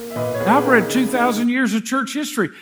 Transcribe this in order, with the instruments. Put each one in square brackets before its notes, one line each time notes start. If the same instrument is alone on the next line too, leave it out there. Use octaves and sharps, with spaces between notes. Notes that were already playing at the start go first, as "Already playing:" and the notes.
Already playing: [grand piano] A#3
E5
A#2 B4 D#5
C#5
B3 G#4 B4
G#4 B4
D#4 G4 A#4
G#4
C#3
D#4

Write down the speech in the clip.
I've read 2,000 years of church history.